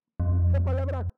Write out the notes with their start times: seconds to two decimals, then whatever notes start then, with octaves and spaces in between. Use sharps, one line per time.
0.20 F2